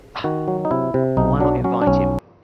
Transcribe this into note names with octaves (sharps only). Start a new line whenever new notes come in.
D#3 F#4
F#3
D#4
C3 E4
C3
B1 D#4
F#3 D4
F#3 C#4
D4
B1 C#4